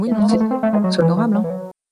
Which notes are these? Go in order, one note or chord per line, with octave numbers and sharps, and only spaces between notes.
A3
G#3
A3
A3
C4
A3
G#3
F#3
E3
E3
F#3
E3
F#3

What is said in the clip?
Oui, non, c'est c'est honorable. Hein.